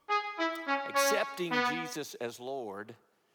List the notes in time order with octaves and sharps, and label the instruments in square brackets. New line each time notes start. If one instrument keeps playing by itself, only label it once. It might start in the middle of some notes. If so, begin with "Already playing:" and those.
[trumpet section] G#4
E4
C#4
C#4
B3